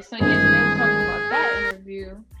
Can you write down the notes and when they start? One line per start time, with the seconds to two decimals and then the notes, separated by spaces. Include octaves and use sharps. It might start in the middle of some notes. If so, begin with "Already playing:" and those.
0.20 G#1 G2 E3 G#3 C4 G#4
0.76 G#4
1.31 A#4